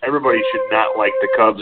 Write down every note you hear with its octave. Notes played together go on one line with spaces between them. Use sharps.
C5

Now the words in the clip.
Everybody should not like the Cubs